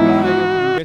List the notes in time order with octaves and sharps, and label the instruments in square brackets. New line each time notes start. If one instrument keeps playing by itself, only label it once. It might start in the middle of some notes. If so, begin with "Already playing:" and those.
Already playing: [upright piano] G#2 E3 B3 D#4 [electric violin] E4
[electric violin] F#4